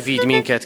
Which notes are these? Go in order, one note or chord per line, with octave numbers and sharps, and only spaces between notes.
B4
A4